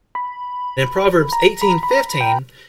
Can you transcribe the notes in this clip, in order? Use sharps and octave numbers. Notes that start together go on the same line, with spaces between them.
B5
A#5
B5
B5
A#5
G5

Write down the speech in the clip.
In Proverbs 18:15,